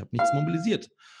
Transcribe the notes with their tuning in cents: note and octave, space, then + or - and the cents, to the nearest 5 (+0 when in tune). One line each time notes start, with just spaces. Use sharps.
F5 -25